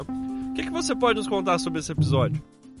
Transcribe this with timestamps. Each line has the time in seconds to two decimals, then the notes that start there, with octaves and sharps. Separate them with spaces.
0.09 C4
1.98 G2 B2 D3 D#3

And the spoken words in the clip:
O que, que você pode nos contar sobre esse episódio?